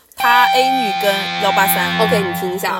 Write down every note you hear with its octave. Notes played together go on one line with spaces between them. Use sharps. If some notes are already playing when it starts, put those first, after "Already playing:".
F3 G5